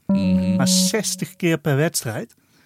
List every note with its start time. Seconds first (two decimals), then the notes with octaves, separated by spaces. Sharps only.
0.09 G3
0.23 F#3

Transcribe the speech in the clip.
Mhm. Maar 60 keer per wedstrijd,